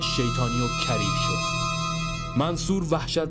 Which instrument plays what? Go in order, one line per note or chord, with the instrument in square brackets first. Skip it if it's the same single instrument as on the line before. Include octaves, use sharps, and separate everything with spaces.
[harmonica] E5 C6 D#6